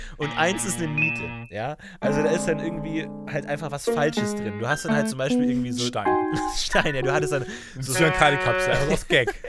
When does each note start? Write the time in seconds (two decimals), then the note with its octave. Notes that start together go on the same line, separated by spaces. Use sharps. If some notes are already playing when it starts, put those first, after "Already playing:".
0.22 A#2
0.98 D#7 E7
2.02 D3 G#3 C4 D4
3.87 A#3
4.17 G#3
4.70 G6
4.88 A3
5.30 B3
6.05 D#4 F#4 G5 G#5 C6
6.72 B5 F#6 A6 A#6
7.03 F#4
7.95 F#3